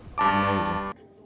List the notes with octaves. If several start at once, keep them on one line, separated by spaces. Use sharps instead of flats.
G2 A5 D6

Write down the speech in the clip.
Amazing.